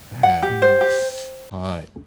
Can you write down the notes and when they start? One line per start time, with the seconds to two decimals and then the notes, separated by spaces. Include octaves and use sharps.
0.23 F#5
0.42 G4
0.62 C5
0.81 G4